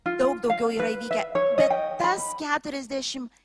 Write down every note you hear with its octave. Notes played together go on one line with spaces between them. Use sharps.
F4
F5
B4
E5
C#5
D#5
G5
B5